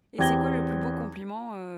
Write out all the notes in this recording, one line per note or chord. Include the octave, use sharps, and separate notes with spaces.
E2 C4 G4 G#6 A#6 G7